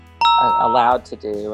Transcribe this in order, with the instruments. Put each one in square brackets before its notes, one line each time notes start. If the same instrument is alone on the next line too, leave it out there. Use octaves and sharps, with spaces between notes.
[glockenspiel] A#5 E6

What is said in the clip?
uh, allowed to do.